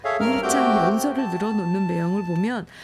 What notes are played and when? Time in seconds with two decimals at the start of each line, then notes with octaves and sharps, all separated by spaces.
0.04 G#4 A4 C#5 E5 F5
0.20 G2 A#4 F6
0.43 A3 C4 F#4 G4 G5 G6
1.18 A5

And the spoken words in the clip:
일장 연설을 늘어놓는 매형을 보면